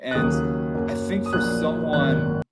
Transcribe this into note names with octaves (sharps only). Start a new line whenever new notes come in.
F#6
D#2 C#3 F#3 A#3 D#6
F#2 F#3 A#3
D#6
A#1 A#2 F#3 A#3 F#6
G#1 F#2 D#3 A#3 F#6